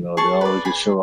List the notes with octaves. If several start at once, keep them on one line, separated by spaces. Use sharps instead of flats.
G#4 A5 C#6
B4 D5
G#4 G#5 B5